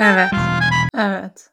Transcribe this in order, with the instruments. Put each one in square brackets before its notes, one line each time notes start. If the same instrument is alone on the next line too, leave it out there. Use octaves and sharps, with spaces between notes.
[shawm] A4
G5
[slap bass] E1 G3 [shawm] F4
[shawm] G#5
B5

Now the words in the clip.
Evet. Evet.